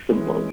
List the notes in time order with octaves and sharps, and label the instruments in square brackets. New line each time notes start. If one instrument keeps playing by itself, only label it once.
[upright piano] E3 G#3 C#4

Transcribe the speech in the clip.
simple,